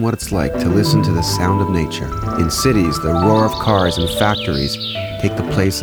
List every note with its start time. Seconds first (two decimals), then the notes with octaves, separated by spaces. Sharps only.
0.22 A2
0.33 G2 E5
0.43 G2 B4
0.53 B2 D5
0.69 E3
0.85 D3 B5
0.95 B2
1.06 G2
1.16 E2 A5
1.27 G2
1.33 E2 B5
1.48 B5
2.11 G2 E6
2.22 A2
2.28 B2 D6
2.42 E6
2.54 E3 D6
2.64 D3
2.74 E3
2.85 D6
2.90 D3
2.95 E6
3.06 A2 E5
3.15 G5
3.21 D3 A5
3.30 B5
3.37 B2 D6
3.53 A2
3.69 G2 B4
3.80 E2
3.84 D5
3.90 E2
4.00 A2 B4
4.16 D5
4.95 G2 E5
5.10 G2
5.26 A2
5.37 B2
5.47 D3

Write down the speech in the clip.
what it's like to listen to the sound of nature. In cities, the roar of cars and factories take the place